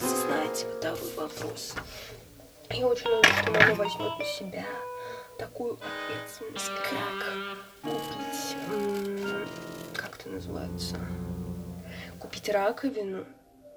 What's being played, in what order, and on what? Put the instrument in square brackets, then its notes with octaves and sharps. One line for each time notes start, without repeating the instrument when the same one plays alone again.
[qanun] B2 C4 G#4
A#3
[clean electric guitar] A#4
G2
E3
F3
A#5
E4
D5
[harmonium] B4
[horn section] D#3 G#3 B4 D5 D#5
[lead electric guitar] G3
[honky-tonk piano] D3 A#3 D#4 [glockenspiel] G#5 C#6 F#7
[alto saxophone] C#4 [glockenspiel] G#5
[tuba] F1 [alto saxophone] E3 [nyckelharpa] C4 D#5 [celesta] A#5 F6 F7
[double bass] B1 F2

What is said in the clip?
все, знаете, бытовые вопросы. И очень надо, что мама возьмет на себя такую ответственность, как купить, как это называется, купить раковину,